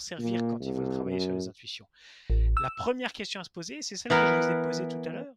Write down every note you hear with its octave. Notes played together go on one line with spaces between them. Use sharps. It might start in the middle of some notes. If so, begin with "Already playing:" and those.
A#2
C2
F#2
A1
E6
E3 B3 A#4